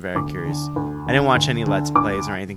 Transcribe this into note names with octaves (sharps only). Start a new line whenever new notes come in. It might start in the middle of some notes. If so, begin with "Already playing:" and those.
D2 D6
D3
D2
D3
D2
D3
D2 D6